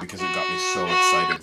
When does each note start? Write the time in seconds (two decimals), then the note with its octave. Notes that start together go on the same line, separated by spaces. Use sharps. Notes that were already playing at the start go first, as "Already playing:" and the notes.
0.19 F#4
0.87 F#4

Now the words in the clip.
because it got me so excited